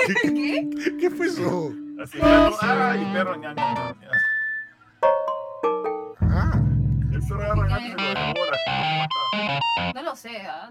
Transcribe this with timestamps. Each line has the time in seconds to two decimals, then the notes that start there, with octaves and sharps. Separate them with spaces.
0.24 D4
2.23 G1 D4 E4 D#5
2.62 D#3 G3 B3 E4
3.04 A#2
3.27 D4
3.58 A#3 D5 A5 A#5
3.76 F2 B2 D5
4.13 A6
5.03 C5 C#5 D#5 A#5 C#6
5.28 C6
5.63 D#4 A#4 G#5 A5 D6
5.84 A4 G5
6.22 A#1 E2 G#2
6.54 C2 A2 D3
7.53 G1
7.98 G3
8.16 D2
8.36 D5
8.53 E5
8.67 C2
8.83 D#3
9.11 C6
9.33 G#3
9.49 C#3
9.61 A#5
9.77 F2